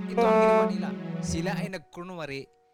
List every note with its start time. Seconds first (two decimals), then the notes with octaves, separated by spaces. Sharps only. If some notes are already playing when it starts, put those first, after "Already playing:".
Already playing: F#3 G#3
0.18 A#3
0.25 A3
0.90 E3 F#3